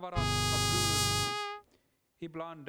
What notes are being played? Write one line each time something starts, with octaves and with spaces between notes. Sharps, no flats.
G1 B2 G#4